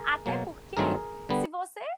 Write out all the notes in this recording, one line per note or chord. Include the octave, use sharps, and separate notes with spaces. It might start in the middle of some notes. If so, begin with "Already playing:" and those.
Already playing: G#4 A#4
B2 F#3 A#3
G2 D#3 F#3 A3 C4 G#4 A#4
D3 G3 B3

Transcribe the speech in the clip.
Até porque se você